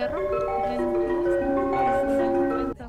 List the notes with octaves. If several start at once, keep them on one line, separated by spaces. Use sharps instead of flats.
D5
G4
A#4
G5
D5
F4
A4
F4
C#5
C#4
G4
G5
C#5
C#4
F4
C#4
A#4